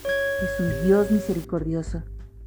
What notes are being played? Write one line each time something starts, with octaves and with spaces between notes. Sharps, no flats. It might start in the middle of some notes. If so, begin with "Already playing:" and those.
C#5 G#6